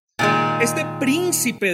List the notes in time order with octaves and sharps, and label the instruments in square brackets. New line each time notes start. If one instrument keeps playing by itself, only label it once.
[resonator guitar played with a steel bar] A#2 D#3 G#3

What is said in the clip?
Este príncipe